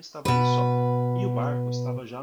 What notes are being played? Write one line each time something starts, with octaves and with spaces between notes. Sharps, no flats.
B2 B4